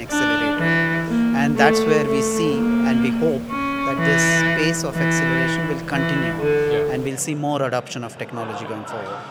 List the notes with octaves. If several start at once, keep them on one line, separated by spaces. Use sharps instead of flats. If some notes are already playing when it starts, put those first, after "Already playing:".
D4
E3
A#3
A3
A3
A#3
C#4
E3
E3
E3
D3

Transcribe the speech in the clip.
accelerated, and that's where we see and we hope that this pace of acceleration will continue Yeah. and we'll see more adoption of technology going forward.